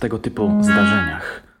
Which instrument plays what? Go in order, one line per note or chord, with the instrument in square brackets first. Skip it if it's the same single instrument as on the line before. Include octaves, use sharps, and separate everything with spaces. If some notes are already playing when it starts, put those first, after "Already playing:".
[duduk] G#3
[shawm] C#4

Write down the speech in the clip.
tego typu zdarzeniach.